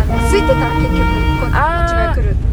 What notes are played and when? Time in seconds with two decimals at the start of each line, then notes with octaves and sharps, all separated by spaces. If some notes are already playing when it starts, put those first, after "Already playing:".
0.10 A#3 A#4
0.30 D#4
0.50 C#3
0.69 D#4
0.90 F3 A#4
1.09 D#4
1.29 C#3